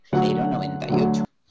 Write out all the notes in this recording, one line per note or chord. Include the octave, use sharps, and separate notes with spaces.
D2 D3 F#3 F#5
D2 D3 F#3